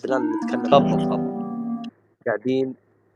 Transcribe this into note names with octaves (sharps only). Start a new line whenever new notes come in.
D4
D#4
E4
A#3
B3
C#3 E3 G3
A#3
A#3